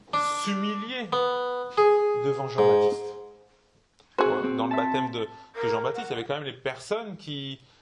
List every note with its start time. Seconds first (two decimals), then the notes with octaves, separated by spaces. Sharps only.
0.14 D4
1.13 B3
1.78 G#4
2.58 G#2
4.18 C4 F#4 G#4 C5
4.43 C4
4.71 E5 A5
5.55 A#4
5.94 F#5